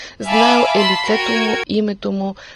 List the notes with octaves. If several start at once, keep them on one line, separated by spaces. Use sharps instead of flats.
E5 F5 G#5 A5 B5 D6
A5 B5 C6 B6
F#4 A#4 G5 G#6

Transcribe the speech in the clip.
Знаел е лицето му, името му,